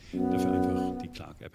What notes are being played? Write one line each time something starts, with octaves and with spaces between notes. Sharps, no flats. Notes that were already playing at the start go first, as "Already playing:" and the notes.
F#2 B3